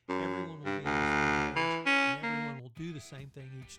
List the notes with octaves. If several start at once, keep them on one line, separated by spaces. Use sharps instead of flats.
F#2
G2
D2
E3
C#4
A#3